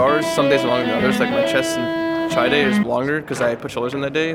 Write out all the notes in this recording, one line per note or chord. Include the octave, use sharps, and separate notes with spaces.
E4
E4
C#4
E4
E4
B3
G#3
B3
B3
C#4
E4
E4
B3
G#3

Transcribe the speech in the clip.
hours. Some days are longer than others. Like my chest and chi day is longer because I put shoulders in that day.